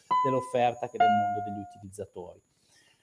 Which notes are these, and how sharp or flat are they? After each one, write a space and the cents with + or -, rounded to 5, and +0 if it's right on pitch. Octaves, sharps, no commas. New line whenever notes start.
B5 +30
F5 +30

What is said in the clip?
dell'offerta che del mondo degli utilizzatori.